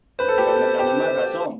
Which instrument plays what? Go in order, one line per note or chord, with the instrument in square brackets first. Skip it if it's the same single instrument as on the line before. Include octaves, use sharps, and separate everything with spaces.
[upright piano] B4 [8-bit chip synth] C5
[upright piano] A4
G4
A4
G4